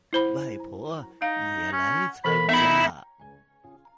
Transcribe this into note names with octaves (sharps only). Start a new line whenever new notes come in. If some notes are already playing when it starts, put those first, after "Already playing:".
E4 C5 B5
D#4 F5
C#4
E3 A4 A#4 B5
B3 D#4 E5 B5